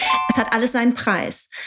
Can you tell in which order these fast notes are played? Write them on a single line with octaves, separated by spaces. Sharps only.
F#5 A5 C6 D6